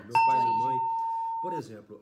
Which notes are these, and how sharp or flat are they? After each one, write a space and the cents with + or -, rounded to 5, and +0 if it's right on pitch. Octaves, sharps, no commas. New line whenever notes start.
A#5 -45